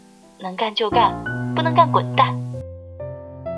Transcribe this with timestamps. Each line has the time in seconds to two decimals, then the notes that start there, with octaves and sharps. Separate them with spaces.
0.91 A#1 F4
1.26 B2 F#6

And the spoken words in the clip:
能干就干，不能干滚蛋。”